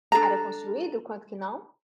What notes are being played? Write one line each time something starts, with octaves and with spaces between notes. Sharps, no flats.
D4 G#4 A4 A#5